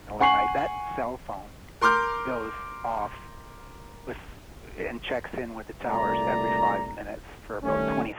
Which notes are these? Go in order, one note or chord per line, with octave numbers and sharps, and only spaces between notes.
F#5 G#5 C#6 C7 F#7
A#4 C6 D6 F6 G6
C2 A#2 A3 D5 A#5
D#3 G3 A3 C#4